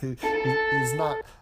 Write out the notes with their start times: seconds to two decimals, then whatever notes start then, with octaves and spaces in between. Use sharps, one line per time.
0.24 A4
0.35 A4
0.46 A4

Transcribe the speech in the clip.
He, he he's not